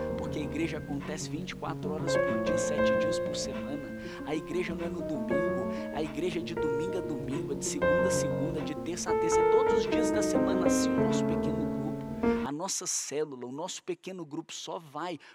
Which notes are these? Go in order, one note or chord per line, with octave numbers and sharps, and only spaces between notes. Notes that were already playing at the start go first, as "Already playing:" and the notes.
Already playing: D#2 C5
F1
C#3
D#2
C#3
F1
F#1
F#2
C#3
F#1
F#1
C#3
F#2
C#3
C5
F3 C#5
A2
A#1 C5
A3
A2 C5
A#1
F3
A#1
A3
A2
C#4
A2
F3
C#4
F3
A3
F#2
F#2
D#4
A3
F3 C#5
F#2
A3
D#4
A3
D#4
A3
A#2
A#2 A#4
A#2
D#4
A#2
C#3
F3
F#1
F3
F2 C5
F#1
C#3
F#1
F3
C4
A#2
A3
A#2 A4
F3
A4
F3 A#4
C4
A#4
C#2 A4
F#3 D#4
C#2
D#4
F#3
C#2 C4
F#3
F#3 C4
A#3
C#3 A3
C#4
D#2
C#3
C#4
C#3
A3
D#2
F3 A#3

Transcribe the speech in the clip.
porque a igreja acontece 24 horas por dia, 7 dias por semana, a igreja não é no domingo, a igreja é de domingo a domingo, é de segunda a segunda, é de terça a terça, é todos os dias da semana assim o nosso pequeno grupo. A nossa célula, o nosso pequeno grupo só vai